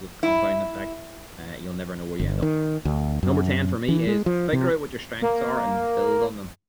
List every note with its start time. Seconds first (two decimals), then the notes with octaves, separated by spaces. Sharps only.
0.23 E4
2.20 G1
2.42 D#3
2.85 D2
3.23 F#2
3.88 E3
4.07 G#3
4.26 F3
4.53 C3
5.22 A#3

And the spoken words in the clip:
of the compound effect. Uh, you'll never know where you end up. Number 10 for me is figure out what your strengths are and build on them.